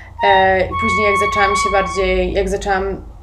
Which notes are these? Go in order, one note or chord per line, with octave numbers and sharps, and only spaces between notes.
A#5
C#6